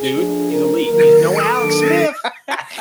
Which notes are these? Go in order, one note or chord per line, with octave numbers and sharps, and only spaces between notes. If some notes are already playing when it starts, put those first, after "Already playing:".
Already playing: G#4
F3 A3 D4
A#4
D#3 F#3 A#3 A#4
A4
D#3 F#3 A#3 D4 A4